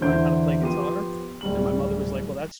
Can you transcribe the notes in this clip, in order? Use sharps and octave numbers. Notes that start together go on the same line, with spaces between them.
E2 D3 E4 C5 G6 D7
F3 B3 G4 C6 D#7
D1 G3 F#7